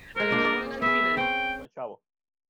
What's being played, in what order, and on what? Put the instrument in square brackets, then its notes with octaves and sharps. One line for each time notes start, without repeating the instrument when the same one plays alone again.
[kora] G#3 C5 [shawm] A#4
[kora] A#3 D4 F4
G#4 D5 D#5
[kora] B3 G#4 [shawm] E5
[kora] C4 C#4 [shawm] G5